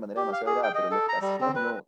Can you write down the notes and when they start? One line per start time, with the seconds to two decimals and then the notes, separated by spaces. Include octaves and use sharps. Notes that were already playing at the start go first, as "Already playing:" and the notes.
0.17 G4
0.33 F5
0.46 G#4
0.63 G5
0.75 D#5
0.91 A4
1.09 A#5
1.21 G3
1.40 C4
1.56 B4